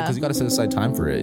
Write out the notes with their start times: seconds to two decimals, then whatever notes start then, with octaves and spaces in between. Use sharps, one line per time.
0.19 D#3
0.35 C4
0.51 C4
0.67 C4
0.83 A3
0.99 F#3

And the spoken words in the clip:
because you got to set aside time for it.